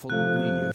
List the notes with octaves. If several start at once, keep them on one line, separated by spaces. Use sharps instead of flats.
C3 F3 A3 F#6
F#6